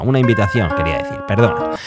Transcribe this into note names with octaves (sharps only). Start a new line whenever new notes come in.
C5
G#5
C#4
A#3
D#4